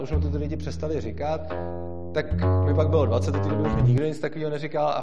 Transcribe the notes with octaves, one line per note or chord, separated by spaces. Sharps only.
E2
F2
F2
F#2
G2
G#2
A2
C3
B2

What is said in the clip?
už mi to ty lidi přestali říkat, tak mi pak bylo 20, do té doby už mi nikdo nic takového neříkal a